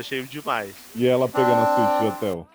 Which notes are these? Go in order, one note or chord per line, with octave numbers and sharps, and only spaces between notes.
C4 D4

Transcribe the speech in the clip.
Achei demais. E ela pegando a suíte de hotel.